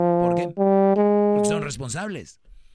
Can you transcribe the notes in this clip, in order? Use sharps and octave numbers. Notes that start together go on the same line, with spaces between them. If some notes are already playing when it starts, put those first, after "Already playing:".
Already playing: F3
G3
G#3